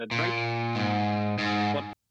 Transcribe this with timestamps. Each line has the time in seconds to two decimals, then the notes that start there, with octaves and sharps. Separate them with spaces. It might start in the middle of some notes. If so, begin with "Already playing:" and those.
0.11 A#2
0.75 G#2
1.38 G#2